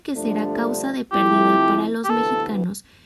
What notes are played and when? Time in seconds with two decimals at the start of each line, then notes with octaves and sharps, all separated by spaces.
0.15 G2 D3 F3 A3 D4
1.12 F2 C3 F3 A3 E4 G4
2.04 G4
2.09 D2 C3 E3 B3 A4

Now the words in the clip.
que será causa de pérdida para los mexicanos